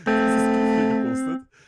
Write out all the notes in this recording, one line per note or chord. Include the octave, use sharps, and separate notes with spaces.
A3 C4